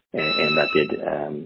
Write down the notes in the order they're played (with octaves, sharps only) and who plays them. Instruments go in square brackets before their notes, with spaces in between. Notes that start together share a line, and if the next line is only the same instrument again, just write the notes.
[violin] E6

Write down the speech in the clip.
And and that did